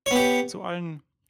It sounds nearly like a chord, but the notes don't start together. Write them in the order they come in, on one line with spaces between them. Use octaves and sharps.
C#5 B3 G4